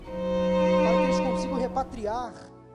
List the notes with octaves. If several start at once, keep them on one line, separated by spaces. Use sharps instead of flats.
F#3 D#4 C5